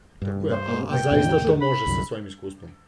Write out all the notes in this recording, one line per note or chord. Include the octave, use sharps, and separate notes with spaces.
G2
C5
G5
E2 A2 D3
B5
C2 F#2 D3